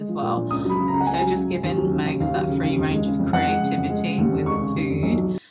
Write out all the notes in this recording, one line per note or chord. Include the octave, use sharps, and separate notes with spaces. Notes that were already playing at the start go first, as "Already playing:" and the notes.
Already playing: G#3
F3
A#2
A#1
C#2 D#6
F#3 B5
C#3
C#2 A#5
F#5
C#2 G#5
F#3
C#3
C#2
D#2
F#3
C#3
D#2
D#2 F5
F#3
C#3
D#2
F2
G#3
C#3
F2
F2 F#5
G#3
C#3
F2
G#3
C#3
D#2
F1
G#3 C#6
C#3
D#2
F1
B1
F#3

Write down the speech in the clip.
as well. So just giving Megs that free range of creativity with food